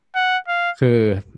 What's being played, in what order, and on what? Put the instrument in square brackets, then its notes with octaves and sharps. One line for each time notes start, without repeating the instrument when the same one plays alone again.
[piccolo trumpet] F#5
F5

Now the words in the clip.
คือ